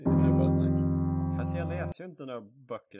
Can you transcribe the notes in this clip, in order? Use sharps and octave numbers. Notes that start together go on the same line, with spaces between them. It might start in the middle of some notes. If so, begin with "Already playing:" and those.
F2 D#3 G3